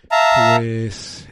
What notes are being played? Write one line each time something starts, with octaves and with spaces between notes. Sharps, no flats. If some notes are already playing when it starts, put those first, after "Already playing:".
E5 F5 A5 A#5